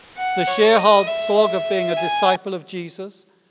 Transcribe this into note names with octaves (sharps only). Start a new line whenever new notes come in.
F#5
C#5
D#5
E5
E5
G#5